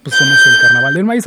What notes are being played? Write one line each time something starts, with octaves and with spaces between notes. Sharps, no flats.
G6